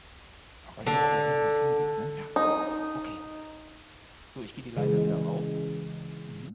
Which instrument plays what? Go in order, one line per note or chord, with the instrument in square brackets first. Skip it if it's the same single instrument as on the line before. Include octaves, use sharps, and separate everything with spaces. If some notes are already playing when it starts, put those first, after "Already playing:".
[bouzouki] D3
[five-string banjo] D#4
[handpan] C#3 E3 G#3